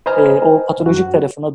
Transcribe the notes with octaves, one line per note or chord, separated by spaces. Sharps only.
B4 C5 D#5 G#5 A#5 F6
F#2 F#4